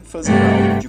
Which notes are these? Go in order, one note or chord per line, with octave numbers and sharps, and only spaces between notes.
G2 C3 A3 A#3 F#4 G5